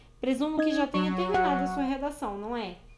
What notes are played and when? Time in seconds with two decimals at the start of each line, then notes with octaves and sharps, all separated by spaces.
0.58 D#4 D#5 G#6
0.94 F#3 C#6
1.34 F#5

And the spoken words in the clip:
Presumo que já tenha terminado a sua redação, não é?